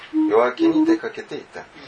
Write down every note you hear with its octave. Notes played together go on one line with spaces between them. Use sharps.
D#4
E4
D#4
E4